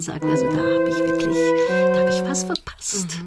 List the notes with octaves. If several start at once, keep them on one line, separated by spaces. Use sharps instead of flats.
D#3 B4
C3
D#3
E3 C5
E3
B4
F#3 C5